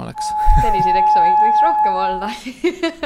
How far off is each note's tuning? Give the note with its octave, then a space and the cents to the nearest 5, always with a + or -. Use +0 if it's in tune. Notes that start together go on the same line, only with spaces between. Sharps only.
G#5 +40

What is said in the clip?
oleks. selliseid eksameid võiks rohkem olla